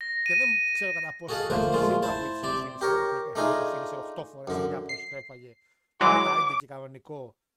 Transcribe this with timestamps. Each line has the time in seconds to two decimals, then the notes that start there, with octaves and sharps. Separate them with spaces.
0.01 A#6
0.26 D#7
1.29 F#4 G#4 A4 D#5 F5 F#5
1.50 D3 F3 A3 A#3 C5
1.72 A#2 F3 G#3 A3 F4
2.02 E4 C5 A5
2.43 C3 C4 D5
2.81 G4 A#4 C#5
3.35 A3 D4 D#4 F4 G#4
4.47 F#2 D3
4.89 C7
6.01 E3 F#3 G#3 D6